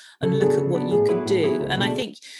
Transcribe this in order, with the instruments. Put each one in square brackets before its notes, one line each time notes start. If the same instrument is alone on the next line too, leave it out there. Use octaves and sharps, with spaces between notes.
[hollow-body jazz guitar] C#3 [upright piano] A4
[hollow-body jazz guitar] F#3 B3 D4 [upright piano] G#4
[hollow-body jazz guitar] C#3
F#3 B3 D4
[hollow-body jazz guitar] A2 [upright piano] G#4
[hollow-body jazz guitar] F#3 B3 E4 B4
A2
F#3 B3 E4 B4
C#2
B2 A3 D4